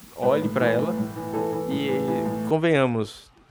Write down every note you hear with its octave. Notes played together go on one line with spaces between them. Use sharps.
A2 B4
A2
E3
A2
A2
E3
E3 A4
E3
A2
E3
E3
A2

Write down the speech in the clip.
olhe para ela. E convenhamos,